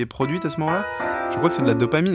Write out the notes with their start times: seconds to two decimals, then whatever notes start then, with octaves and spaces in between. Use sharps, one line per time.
0.22 E4
0.68 A#4 B4 D#5 G#5
1.00 C4 D4 E4 F4 G4 D#5
1.37 A4
1.61 C#4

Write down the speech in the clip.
est produite à ce moment-là? Je crois que c'est de la dopamine